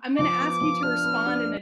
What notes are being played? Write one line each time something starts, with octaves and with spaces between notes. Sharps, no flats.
F3 D6
B3
D6
F3
D4 F6
B3
D4